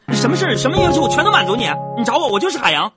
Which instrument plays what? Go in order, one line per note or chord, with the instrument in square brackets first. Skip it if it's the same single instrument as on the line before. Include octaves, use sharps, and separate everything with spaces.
[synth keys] C#3 F3 G#3
[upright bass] F4 [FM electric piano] C#5 G#5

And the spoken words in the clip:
什么事什么要求我全都满足你。你找我，我就是海洋。